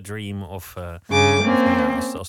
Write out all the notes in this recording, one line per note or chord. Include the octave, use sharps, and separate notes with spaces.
G2 C#3 G#5 D6
A#3 C4 C#4